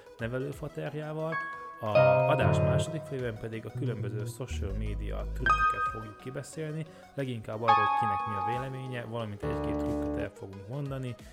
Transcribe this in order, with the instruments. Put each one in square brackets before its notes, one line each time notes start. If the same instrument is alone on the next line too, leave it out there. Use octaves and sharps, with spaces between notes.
[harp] C#6 G#6
[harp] C3 F5 A#5 [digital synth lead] D#5
[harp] F#2 A2 D3
[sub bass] B2
A#2
D#2
G#1
[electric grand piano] D#6 G6
[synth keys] G#5 A5 C#6 D#6
[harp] D2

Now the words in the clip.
nevelőfaterjával. A adás második felében pedig a különböző social media trükköket fogjuk kibeszélni, leginkább arról, hogy kinek mi a véleménye, valamint egy-két trükköt el fogunk mondani.